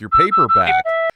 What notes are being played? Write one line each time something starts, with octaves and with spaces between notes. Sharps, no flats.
E6
E6
E6
F#5
E5